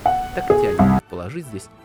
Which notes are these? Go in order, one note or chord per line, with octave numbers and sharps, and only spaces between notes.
F#5
G#4
C2